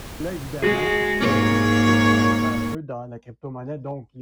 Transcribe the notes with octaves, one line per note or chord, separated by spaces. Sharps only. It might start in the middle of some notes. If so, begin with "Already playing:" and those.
G#3 F#4 G#4
G#2 A#3 C#5